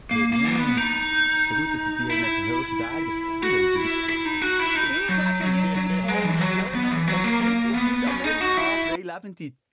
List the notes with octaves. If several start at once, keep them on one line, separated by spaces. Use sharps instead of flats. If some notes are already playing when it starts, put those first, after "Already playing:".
A#3
A#3
C#4
B3
D#4
E4
F#4
E4
E4
D#4
F#4
E4
D#4
F#3
F#3
F#3
G#3
E3
F#3
B3
E3
F#3
A#3
A#3
B3
C#4
D#4
F#4
E4